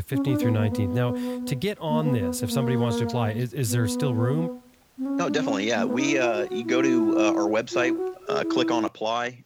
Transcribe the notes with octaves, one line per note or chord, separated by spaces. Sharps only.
C#4
D4
B3
A#3
B3
A#3
B3
B3
B3
A#3
B3
C4
C#4
D4
C4
C#4
A#3
C4
B3
D#4
E4
F4
F#4
F#4
E4
F4
E4
F#4
G#4
E4